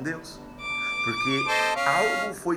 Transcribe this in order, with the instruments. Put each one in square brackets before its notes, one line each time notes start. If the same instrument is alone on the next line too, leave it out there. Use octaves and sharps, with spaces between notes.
[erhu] D6
[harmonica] A4 C5 D#5
C#4 F5